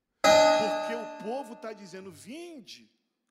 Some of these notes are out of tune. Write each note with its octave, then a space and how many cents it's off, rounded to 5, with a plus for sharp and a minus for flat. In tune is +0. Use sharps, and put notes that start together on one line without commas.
D4 +0 D#5 +10 G#5 -35